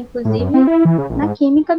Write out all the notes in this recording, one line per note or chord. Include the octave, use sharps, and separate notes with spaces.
A2
F#2
C4
E4
E3
C#3
A#1
G#2